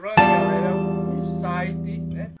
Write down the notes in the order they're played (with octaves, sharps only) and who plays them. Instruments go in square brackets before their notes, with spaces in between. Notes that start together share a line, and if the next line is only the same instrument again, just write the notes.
[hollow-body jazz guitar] E2 G3 F4 [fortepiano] A5